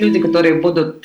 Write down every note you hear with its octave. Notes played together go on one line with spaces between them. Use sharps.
E4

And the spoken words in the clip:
люди, которые будут